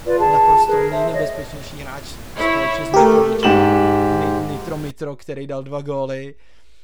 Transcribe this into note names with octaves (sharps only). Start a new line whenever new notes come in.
F4 B4 D5
G#4 A5
G#4 A#4 B4
C5 E5
C#5 D#5
E4 C#5
A3 G4 A#4
G#2 G4 E7 F#7